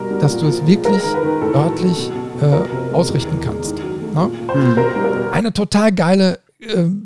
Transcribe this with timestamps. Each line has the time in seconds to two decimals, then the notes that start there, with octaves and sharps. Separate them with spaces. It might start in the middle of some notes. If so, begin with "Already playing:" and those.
Already playing: B2 G3 A#4
0.11 G3
0.30 A#2
0.48 F3
0.67 G#3
0.85 G#3 A#4
1.04 D#3
1.14 B4
1.23 D#3
1.41 A2 A4
1.60 F#3
1.79 F#3
1.97 B2
2.15 B2
2.34 B2
2.53 F3 A#4
2.72 C3
2.90 G#3
3.08 E2
3.27 E2
3.47 G#3
3.64 D#3
3.83 F#3
4.02 A3
4.21 A#2
4.40 A#2
4.49 C5
4.58 A#2
4.77 B2 A#4
4.96 G3
5.04 A#4
5.13 B2